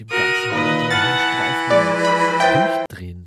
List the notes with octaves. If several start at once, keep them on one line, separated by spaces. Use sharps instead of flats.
F#4 A#4 D#6
A#2 D#3 B4 D#5
E3 F#5 A5 F6 A6
F3 G#3 D5
B5
E4 C5 G5 A6